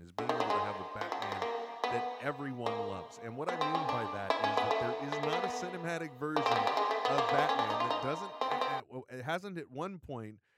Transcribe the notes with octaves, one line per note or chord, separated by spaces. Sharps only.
D3
D#3
F#3
G#3
F3
F#3
G3
F#3
A#3
B3
A#3
B3
C4
C#4
D4
E4
C#4
B3
A3
A3
A#3
B3
B3
A#3
C4
A#3
B3
G3
G#3
A3
B3
A#3
B3
C4
C#4
D4
D#4
F4
D#4
C4
B3
C4